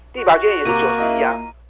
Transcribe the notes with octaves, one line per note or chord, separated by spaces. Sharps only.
F#4
C3 A#3 A#5 D#7
E4 F4 D#5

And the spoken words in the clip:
地保今天也是九十一啊，